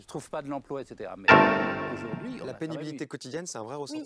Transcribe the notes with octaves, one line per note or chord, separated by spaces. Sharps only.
G1 A3 C4 A#4 A5